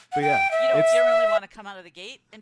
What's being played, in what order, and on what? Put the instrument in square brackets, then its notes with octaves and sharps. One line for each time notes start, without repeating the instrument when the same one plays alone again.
[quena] F#5
G5
E5